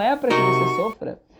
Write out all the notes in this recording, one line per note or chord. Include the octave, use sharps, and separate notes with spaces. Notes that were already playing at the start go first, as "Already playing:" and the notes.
C3 D#4 F#4 A#4 C#6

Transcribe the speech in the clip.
é para que você sofra.